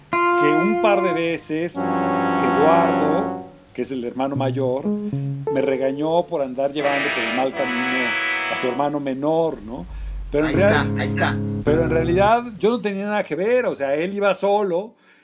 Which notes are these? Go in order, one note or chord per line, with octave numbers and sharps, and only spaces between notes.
F4
G2 F3 F#3 C#4
B2
G#3
C#3
A4
A#2 E3 G3 D#4 E4
F#3 A#3 B3 E4
G#2 C#3
C#2 B2